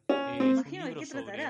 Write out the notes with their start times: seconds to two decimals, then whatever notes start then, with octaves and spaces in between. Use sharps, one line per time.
0.09 C#4
0.40 C4